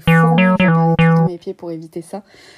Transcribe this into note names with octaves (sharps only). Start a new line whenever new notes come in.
E3
F#3
F#3
E3
E3